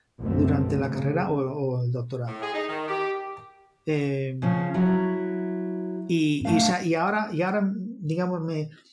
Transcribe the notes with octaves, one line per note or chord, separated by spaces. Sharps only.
C2 F#2 B2 D3 A3 C4
C#3
A2
G#4
D#4
D#3
G4
C#3 F3 C#4
F#3 E4
C3 A3 D4 F5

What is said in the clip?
durante la carrera o, el doctorado. Eh, y, y, ahora, y ahora, digamos, me,